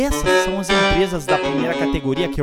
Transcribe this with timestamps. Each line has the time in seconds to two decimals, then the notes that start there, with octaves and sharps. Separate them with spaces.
0.11 D3
0.26 F#3
0.69 G3
1.28 F#3
1.43 C#3
1.57 B2
1.71 C#3
2.15 C#3